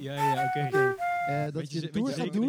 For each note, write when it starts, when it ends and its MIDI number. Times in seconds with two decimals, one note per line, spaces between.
0.18 0.34 81
0.36 0.71 78
0.72 0.89 67
0.99 1.43 77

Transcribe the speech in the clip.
Ja, ja, oké. Oké, eh, dat je je ze- een tour je gaat zeker doen.